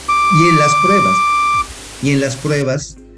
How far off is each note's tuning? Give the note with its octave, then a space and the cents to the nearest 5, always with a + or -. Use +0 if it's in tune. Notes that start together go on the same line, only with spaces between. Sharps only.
D6 +5